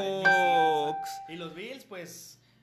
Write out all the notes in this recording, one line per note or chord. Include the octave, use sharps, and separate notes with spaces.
G5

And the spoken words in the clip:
Ay, mis hijos, Y los Bills pues